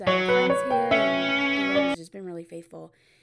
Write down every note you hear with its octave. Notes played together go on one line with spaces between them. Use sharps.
F#3 C#5
B4
C#5
G5
C#4 E5
D5